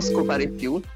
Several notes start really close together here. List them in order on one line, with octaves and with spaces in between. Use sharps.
G3 B4 A4 E4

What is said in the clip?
scopare più.